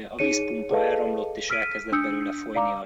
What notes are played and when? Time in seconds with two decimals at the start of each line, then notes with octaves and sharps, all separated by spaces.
0.19 D#4 G#4 C#5 C#7 D#7
0.71 G#4 A4 B4 D#5 F5 A5
1.50 E6 F6 B6 D7 D#7
1.92 D4 D#6 E6 G6 C#7
2.55 D5 F5 A#5 D6